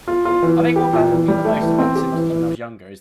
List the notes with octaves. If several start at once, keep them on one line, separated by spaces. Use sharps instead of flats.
F4
F4
E3
E3
G4
A#2
E3
G3
A3
E3
C4
G4
E3
E3